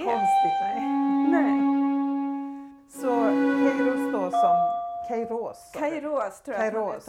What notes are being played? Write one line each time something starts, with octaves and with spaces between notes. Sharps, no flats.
G5
C#4
C#4 B4
F5 D6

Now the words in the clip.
Det är konstigt, nej. Nej. Så Kairos då som Kairos? Kairos tror jag Kairos.